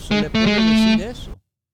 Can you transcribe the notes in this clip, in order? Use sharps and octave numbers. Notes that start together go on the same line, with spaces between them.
G#3
A3
G#3
A3